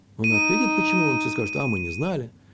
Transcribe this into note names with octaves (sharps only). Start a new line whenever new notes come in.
D#4 D#7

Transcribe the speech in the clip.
Он ответит, почему, он все скажет, а мы не знали,